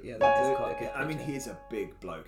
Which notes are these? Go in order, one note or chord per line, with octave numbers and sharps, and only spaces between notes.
C#5 G#5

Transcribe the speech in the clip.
Yeah, that is quite a good. I mean, he's a big bloke.